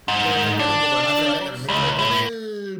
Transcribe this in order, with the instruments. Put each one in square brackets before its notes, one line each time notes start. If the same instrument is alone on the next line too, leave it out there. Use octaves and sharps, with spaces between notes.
[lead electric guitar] G#2
D4
C#2
A2